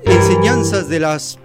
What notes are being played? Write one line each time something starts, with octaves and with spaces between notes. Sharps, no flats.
G2 E3 G3 A#4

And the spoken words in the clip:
enseñanzas de las